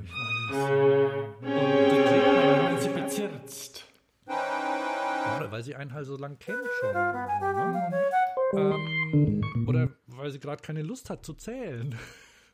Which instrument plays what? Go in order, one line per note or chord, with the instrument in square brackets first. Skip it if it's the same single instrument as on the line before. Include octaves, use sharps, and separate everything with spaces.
[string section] D#6
C#3
[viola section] C4 C#4 G4 G#4 C#5 G5
[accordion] E3 C#4 D#4 B4 C5 G5
[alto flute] B4
B4
C5
F4
B3
G#5
G4
G4
F5
C#5
F#5
[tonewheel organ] C5
G3
C6
C6
D3
G#2
C#6
A#2
B2